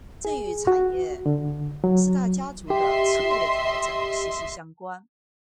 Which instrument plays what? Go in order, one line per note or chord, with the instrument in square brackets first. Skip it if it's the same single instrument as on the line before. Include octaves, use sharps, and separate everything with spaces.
[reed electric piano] G#4
F#4
D3
F#3
[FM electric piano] G4 [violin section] D#5 E5 C6